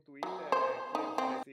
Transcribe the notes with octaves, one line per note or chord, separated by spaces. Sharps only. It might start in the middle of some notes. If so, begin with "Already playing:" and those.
F#3
C5
D#4
C4